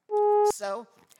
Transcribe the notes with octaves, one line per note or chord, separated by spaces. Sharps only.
G#4